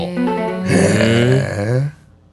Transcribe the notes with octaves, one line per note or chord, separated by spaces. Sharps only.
B3
A4
A3
F#3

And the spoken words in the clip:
へへ